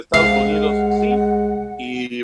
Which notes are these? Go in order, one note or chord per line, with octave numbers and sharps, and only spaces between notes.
C2 G#3 F5 F#5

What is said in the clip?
Estados Unidos sí, y